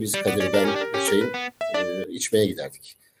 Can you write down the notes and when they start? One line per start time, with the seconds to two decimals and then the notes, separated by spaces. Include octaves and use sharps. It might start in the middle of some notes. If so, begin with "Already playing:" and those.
0.14 G3 D5
0.27 B3 D5
0.40 C#4 D5
0.54 D4 A#4
0.65 C#4 G4
0.76 D4
0.81 A#4
0.94 C#4 G4
1.08 A#4
1.21 B4
1.34 B3
1.61 E5
1.74 D4 D5